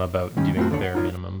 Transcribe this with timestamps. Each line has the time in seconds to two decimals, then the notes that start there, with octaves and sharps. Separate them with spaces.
0.37 D#3 G3 C#4
0.57 A3 B3 C4 D#4 F4 F#4
0.70 D#2 D3 D4 C#5
0.83 F#5
0.95 D#4 F4 C#5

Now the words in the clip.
about doing the bare minimum,